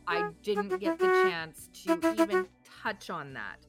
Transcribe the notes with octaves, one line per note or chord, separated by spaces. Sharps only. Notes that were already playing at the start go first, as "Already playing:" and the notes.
G#4
G#4
F#4
E4
F#4
E4
E4
E4
F#4